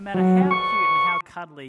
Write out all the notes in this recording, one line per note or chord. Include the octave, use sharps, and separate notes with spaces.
F#3
C#6